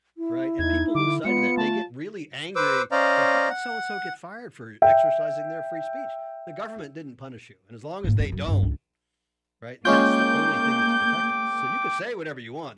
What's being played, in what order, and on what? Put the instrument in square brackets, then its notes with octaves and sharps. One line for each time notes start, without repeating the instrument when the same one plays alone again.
[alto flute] E4
[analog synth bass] E2 [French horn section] D#4 [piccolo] G#6
[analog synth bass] D3 [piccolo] D6
[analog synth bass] G#3 [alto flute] B3 [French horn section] F4 [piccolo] C#7
[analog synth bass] A3 [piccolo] A5
[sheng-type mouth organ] B4 C5 D6 E6
C#4 C5 D5 D#5 F5 A#5
F#5
[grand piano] E5 G5
[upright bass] G#2 A#3
F#2 B3
F#2
C2 G2
C#2 D4
[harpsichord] G#3 C#4 F4 [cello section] A#3 [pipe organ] G5 D6 [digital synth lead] G6